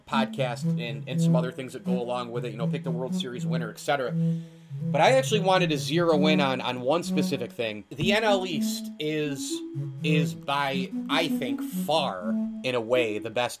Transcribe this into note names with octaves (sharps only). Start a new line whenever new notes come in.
A3
C#3
E3
C#3
E3
F#3
C#3
E3
E3
F#3
E3
E3
C#3
E3
C#3
C#3
E3
E3
C#3
E3
F#3
F#3
A3
B3
A3
C#4
E4
C#3
E3
F#3
B3
C#4
B3
C#4
F#3
F#3
A3
E4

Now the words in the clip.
podcast and and some other things that go along with it. You know, pick the World Series winner, etc. But I actually wanted to zero in on on one specific thing. The NL East is is by I think far in a way the best